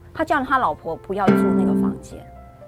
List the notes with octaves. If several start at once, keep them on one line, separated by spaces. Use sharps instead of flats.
G2 C3 G3 A3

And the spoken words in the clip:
他叫他老婆不要住那个房间，